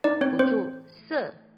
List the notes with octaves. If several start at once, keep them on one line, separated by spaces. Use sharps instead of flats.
D#4 D5
C4 C#5
C4 C5